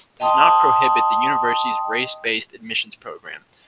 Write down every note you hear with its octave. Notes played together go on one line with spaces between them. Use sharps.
D#5 G5 A5 C6 D#6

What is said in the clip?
does not prohibit the university's race-based admissions program.